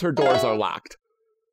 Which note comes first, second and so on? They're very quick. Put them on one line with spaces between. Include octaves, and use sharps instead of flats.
D#4 G#4 F5 F#4 E5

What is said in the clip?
her doors are locked.